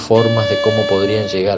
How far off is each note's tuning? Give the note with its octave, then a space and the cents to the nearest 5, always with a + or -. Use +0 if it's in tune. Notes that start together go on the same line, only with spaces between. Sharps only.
D5 -40